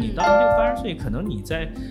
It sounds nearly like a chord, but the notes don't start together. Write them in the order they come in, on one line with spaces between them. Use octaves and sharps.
A5 F5 D5